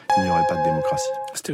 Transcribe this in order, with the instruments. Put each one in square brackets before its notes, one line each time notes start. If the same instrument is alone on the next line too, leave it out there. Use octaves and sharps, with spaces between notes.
[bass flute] C5 [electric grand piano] G#5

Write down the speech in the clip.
il n'y aurait pas de démocratie. C'était